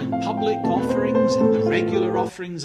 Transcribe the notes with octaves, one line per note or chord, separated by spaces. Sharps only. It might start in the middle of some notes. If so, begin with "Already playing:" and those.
Already playing: A2 F3 C4
F5
G5
E2 B2 A3 C4 A5
B4
C5
C5
A2 E3 A3 A4
F4
A4
G4
B4